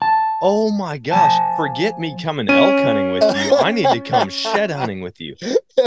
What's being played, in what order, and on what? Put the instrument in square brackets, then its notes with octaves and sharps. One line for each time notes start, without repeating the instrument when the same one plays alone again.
[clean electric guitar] A5
F3 G#5 A5
[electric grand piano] C#4 D#7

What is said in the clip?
Oh my gosh. Forget me coming elk hunting with you. I need to come shed hunting with you.